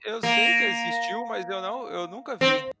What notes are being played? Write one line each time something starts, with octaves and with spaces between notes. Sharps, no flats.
A#3
C4